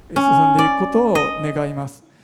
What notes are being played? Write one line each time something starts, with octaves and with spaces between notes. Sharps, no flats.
C#4
D5
D#5